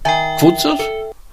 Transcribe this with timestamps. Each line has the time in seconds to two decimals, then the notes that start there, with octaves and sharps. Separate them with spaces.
0.05 D#3 E5 G5 G#5
0.79 A4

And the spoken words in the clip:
gefutzert